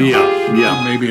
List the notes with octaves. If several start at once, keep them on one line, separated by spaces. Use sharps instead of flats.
F4 G4 G#4
G#5 D#6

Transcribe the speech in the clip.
know, yeah, yeah. Maybe